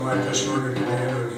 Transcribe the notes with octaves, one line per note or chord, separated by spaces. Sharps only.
G2
G2
A#2
A#2
C3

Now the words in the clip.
my Peshmerga commander and